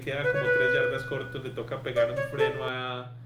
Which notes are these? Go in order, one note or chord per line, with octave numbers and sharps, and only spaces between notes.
B4
C#5
B4
D5
C#5
A4